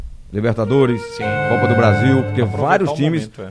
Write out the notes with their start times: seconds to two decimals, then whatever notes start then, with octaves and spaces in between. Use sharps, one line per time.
0.65 A#4
1.21 G#2 D3 C5 F#5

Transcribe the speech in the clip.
Libertadores, Sim. Copa do Brasil, porque Aproveitar vários times momento, é.